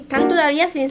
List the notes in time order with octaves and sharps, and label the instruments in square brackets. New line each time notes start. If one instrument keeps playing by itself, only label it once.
[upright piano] A#3 D4 F#4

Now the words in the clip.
están todavía sin